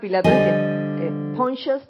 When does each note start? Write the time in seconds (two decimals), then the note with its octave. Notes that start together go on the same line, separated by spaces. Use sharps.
0.24 D3 F3 G3 D#5 G#5